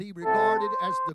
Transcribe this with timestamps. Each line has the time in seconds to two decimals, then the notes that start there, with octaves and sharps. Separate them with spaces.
0.23 C2 C3 A3 C4 A4
0.58 C5